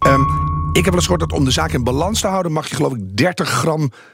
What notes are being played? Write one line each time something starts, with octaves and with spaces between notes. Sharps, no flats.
F1 D#2 D3 C#6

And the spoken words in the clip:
Ehm, ik heb wel eens gehoord dat om de zaak in balans te houden... mag je geloof ik 30 gram